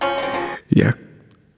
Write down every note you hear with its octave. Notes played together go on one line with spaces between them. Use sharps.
F3 C#4
G#3
C4
F3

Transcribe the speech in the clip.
Я